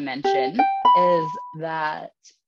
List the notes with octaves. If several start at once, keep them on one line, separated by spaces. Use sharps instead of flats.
G4
G5
B5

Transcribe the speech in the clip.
mention is that